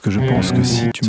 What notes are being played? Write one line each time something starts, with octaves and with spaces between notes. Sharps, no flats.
C3
F#2
B2
A#2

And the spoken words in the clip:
que je pense que si tu